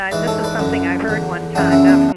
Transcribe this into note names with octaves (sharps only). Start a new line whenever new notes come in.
G#2 E3 B4 D5
A4 C#5
B4 D5
F#2 D3
E2 D3
F#2 C#3 E3 D4 F#4
C#4 E4
B3 D4